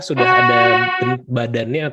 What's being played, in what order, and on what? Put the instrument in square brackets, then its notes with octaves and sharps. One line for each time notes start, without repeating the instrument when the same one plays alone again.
[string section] F#4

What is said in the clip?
Sudah ada badannya